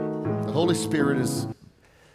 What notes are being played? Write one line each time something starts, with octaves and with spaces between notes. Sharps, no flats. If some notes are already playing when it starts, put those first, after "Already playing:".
Already playing: D#3 A3 D#4 F#4
A2 E3 G#3
G#2 E3 A3
C#3 E3 G#3 B3
A2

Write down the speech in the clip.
The Holy Spirit is,